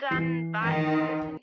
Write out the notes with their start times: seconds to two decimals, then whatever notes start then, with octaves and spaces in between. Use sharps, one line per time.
0.11 E3 C7
0.64 D#3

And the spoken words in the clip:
dann war ich ein bisschen